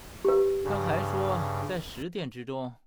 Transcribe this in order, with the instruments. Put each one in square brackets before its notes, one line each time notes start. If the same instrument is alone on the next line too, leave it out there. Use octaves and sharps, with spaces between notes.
[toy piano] G4 B4
[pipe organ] G2 C#3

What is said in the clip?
他还说，在十殿之中。